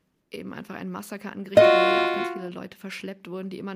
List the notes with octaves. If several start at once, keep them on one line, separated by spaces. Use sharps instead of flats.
F4 F#4 D#5